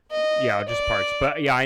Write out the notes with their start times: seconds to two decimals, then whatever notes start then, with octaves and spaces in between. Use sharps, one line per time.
0.11 D#5
0.68 D5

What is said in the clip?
Yeah, just parts. But yeah, I